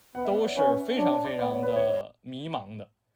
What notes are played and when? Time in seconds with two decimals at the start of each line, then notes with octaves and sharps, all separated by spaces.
0.15 B3 F#5
0.25 E5
0.36 D5
0.46 C#5
0.57 C#4 B4
0.97 D4 C#5
1.25 D5
1.39 B3 D5
1.52 C#5
1.63 B4
1.76 C#5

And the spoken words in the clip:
都是非常非常的迷茫的，